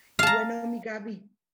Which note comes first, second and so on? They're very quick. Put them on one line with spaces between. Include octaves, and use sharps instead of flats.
F5 A5 A#5